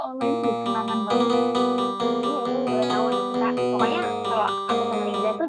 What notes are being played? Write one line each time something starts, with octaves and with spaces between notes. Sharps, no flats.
A#2
A#2
G3
G3
A#2 B3
A#3
A#2 B3
G3 B3
G3
E2 A#3
G3
E2
B2
C#4
E2 B3
G3
E2
B2
G#2 A#3
G#2
G3
G3
G#2 A#3
G#2
G3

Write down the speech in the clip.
online ini jadi kenangan banget Hmm, dua tahun kita. Pokoknya kalau aku sama Liza tuh